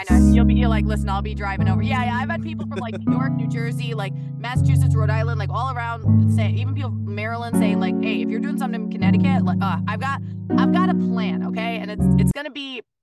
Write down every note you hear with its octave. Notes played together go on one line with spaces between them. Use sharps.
C#2 C#3 G#3 B3 D#4
G#2 E3 A3
C#3 E3 B3
F#2 C#3 E3
G#2 D#3 A3
F#3 A3 C#4 F#4
G#2 D#3 F#3
F#3 B3 D#4 F#4
D#2 C#3 F#3